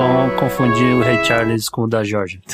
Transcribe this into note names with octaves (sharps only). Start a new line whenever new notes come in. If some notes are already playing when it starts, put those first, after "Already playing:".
Already playing: F#3 B3 E4
C#5
C#3 G#3 E4 C#5
E5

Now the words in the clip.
vão confundir o rei Charles com o da Georgia.